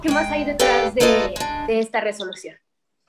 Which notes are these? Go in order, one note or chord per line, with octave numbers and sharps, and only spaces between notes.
G#3 G5
G4 A4 B4 D5 F5 G5
A#3 F4 A4 B4 D#5
G#3 D4